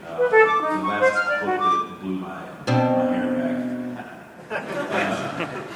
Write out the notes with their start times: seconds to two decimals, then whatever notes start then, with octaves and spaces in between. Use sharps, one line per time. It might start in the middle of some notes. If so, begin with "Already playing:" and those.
0.18 B4
0.31 A4
0.46 D6
0.61 D#4
0.83 C#6
1.00 C5
1.14 F6
1.29 D5
1.45 F#4
1.59 D6
2.67 B2 C4 D4